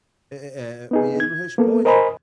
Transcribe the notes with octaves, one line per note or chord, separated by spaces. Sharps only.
B3 D#4 G#4
G#6
A#3 B3 A4
A#4 C5 D#5 G#5 A#5 B5